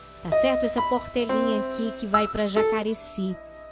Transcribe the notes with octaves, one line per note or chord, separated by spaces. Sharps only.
D#5
B5
C4
E6
A4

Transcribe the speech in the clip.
Tá certo? Essa portelinha aqui que vai para Jacareci